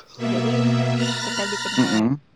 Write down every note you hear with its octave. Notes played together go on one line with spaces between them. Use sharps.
B2 A#3 B3 E5
A#5 B5 F6 F#6 A6 A#6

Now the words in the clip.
jadi kita bikin kayak Mm-mm.